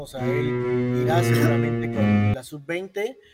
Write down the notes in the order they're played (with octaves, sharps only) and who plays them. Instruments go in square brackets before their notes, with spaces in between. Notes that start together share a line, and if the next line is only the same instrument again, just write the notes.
[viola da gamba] B2
B2
A#2
G#2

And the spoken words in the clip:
O sea, él irá seguramente con la sub-20